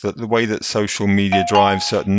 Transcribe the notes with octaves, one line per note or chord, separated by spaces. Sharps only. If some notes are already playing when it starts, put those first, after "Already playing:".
F5
G#5